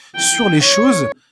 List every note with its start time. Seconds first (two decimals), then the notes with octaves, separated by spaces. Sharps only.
0.15 G5
0.63 C#5